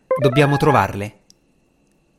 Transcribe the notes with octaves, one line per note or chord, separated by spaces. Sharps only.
C5
D5
E5
G#5